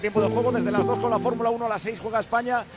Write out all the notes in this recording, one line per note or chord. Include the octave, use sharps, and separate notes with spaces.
A2 A4
F3 B3
A2 G4
F3 B3